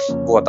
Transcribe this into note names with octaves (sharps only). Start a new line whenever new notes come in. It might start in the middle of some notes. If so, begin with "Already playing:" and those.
Already playing: C#5
F2 C#3 F3 A#3 C#4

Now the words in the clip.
Вот.